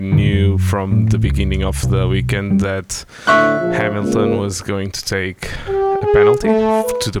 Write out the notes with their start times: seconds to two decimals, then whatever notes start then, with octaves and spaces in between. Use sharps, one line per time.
0.12 D#2 A2 D3 D#3
0.33 F#2
0.91 A2
1.25 C#2
1.83 B1
2.51 G3
3.27 D2 A2 D3 E5 C#6 F#6
3.60 A#1 F3
4.01 C#2 A#3
5.67 G4
6.01 G#4
6.42 A3
6.83 B4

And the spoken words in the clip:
knew from the beginning of the weekend that Hamilton was going to take a penalty to the